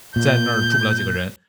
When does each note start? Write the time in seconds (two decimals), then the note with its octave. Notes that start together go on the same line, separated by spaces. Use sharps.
0.16 A#2 G6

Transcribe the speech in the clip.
在那儿住不了几个人。